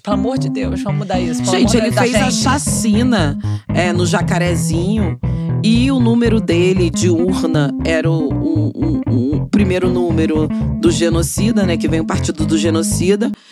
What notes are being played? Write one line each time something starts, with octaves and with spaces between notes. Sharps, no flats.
D2 C4
D3
D2
D3
B1 B3
B2
B1
B2
F1 A3
F2 C3
F1 G#3
F2 C3
G#1
G#2
G#1 G#3
A3
G#3
G#2 E3
F1 E3
E2 B2
F1
E2 B2
B1 E3
B2
B1
B2
B1 F3
A2 E3
B1 F3
G#3
A2
B3
D2 C4
D3
D2
D3
C4
B1 D4
A2
B1 D4
C4
A2 D4
F1
F2 C3
F1 B3
F2 C3 G#3
E1 A3
G#3
A3
D2 C3
E1
D2 C3
F1 A3
F2 C3
F1
F2 C3
G#1 G#3
G#2
G#1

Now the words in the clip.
Pelo amor de Deus, vamos mudar isso. Pelo gente, ele fez gente, a chacina é, no Jacarezinho. E o número dele de urna era o, o, o, o, primeiro número do genocida, né? Que vem o partido do genocida.